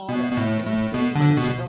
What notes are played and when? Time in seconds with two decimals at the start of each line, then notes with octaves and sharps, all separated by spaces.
0.09 B2
0.32 B2
0.37 A2
0.66 A2
0.94 B2
1.15 D3
1.37 B2